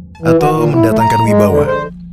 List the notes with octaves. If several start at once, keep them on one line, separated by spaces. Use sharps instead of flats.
E3
F#4
A#2
E4
A3
A#5
G#3
D3
C5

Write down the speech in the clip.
atau mendatangkan wibawa.